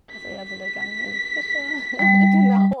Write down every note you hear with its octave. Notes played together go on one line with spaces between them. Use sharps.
B6
G3